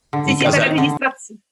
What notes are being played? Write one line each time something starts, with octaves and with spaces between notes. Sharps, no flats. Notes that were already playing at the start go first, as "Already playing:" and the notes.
D3
D#3
D3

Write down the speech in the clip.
sì, sì, casa, per le registrazioni.